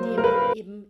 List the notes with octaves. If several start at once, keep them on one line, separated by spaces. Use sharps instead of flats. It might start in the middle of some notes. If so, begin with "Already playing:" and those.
Already playing: F#3 A#3 C5
A#4
B4